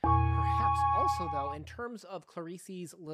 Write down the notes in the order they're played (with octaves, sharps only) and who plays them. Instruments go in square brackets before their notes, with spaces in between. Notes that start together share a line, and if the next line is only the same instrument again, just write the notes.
[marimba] E2 A#2 [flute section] G#5 C#6